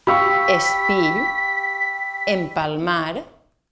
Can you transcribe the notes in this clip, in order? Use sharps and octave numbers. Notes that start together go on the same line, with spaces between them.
G4 F5 G5 B5 C#6 E6 B6